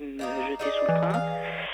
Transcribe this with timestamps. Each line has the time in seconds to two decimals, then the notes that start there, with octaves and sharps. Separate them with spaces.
0.19 D#3 A#3 D#4
0.59 D#4 G#4 D5
0.89 E3
1.10 G#4 F5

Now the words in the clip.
me jeter sous le train.